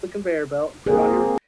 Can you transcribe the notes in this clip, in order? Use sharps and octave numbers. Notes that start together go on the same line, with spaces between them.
A#3 C4 G#4